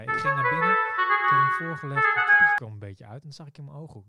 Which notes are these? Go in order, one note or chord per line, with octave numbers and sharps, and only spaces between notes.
A4
C#5
B4
A4
F#4
G#4
F#4
A4
G#4
F#5
G#5